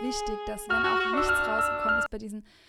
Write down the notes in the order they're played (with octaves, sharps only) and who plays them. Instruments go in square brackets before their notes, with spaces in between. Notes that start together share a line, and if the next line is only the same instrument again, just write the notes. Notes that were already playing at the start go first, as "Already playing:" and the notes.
Already playing: [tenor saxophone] G#4
[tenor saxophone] F#4 [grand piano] F6
[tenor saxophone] F#4
F#4
[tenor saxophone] D4 [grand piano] E6
[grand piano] F6
E6
F6